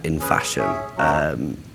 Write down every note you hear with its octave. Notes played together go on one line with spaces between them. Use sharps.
C#4 G#4 B4
C#4 G#4 C#5 E5
F#3 C#4 F#4 A#4